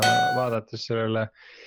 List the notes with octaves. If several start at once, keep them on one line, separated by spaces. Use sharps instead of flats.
F#5